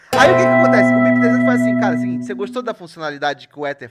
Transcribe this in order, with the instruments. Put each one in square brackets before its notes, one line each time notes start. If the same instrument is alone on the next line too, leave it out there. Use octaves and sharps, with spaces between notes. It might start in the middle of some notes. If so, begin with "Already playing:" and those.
[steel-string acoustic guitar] B2 [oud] C4 [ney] E5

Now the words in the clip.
Aí o que que acontece? O BIP300 faz assim, cara, é o seguinte, você gostou da funcionalidade que o Ether